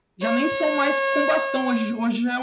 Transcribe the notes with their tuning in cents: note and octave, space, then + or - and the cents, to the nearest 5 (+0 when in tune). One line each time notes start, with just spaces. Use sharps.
C#5 -30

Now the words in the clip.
já nem são mais com bastão. Hoje, hoje